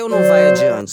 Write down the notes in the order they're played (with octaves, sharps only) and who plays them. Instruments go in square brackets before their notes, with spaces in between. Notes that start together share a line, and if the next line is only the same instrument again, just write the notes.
[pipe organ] F#3 C5 [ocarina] D5